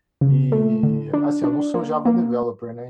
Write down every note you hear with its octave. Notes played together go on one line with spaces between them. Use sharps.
C#3
A3
D3
D4
D4
A#3
A#3